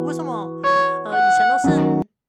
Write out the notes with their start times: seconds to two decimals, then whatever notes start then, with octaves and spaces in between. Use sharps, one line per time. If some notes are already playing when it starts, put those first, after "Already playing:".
Already playing: E3 B3 F#4 B4
0.64 C#5
1.14 F#5
1.64 D#3 F#3 C#4